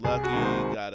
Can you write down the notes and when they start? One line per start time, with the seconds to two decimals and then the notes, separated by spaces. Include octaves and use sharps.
0.04 C2 G#4
0.24 F#4
0.33 C3 D#3 G#3
0.42 C5